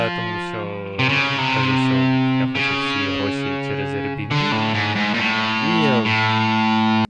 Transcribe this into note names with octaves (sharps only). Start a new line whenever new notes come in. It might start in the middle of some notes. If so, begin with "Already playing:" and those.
Already playing: F3
C3
C#3
C3
C#3
D3
A2
G#2
G#2
A#2
A2
A2